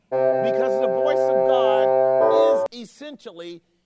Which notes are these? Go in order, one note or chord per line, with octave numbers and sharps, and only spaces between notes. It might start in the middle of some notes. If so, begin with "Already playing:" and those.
C3
C3
A2